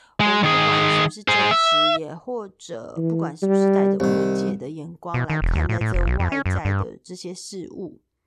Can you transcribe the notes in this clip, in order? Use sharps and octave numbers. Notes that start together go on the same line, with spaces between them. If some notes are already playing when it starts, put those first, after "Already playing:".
G#3
D#3 G#4
G#4 C5
E5
E3
G3
C2 D#3 G3
B2
D#3
E1
D#2
A2
A2
F1
B1
F2
C#4
F#2
G2